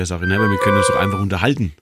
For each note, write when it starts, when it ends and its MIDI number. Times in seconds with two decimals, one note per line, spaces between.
0.22 0.52 91
0.37 1.16 71
0.37 0.51 85
0.60 1.01 72
0.60 1.22 86